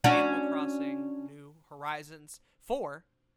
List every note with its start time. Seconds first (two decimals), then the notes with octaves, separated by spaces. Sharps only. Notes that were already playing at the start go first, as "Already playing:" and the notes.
0.04 C#4 D4 F#4